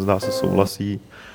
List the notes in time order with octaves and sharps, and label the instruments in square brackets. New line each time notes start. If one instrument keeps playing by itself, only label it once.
[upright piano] C4 C5
F#3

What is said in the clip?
zdá se souhlasí.